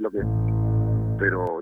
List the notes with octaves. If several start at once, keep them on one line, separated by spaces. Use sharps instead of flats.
A1